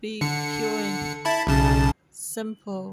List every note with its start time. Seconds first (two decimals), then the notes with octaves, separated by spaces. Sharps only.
0.21 D3 C#7
1.25 E4 A5 B5
1.47 B1 C#3 A5